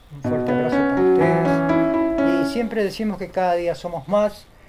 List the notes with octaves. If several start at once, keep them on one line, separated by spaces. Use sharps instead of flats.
B2
B3
C#4
F#3
E3
C#4
E4
E4
C#4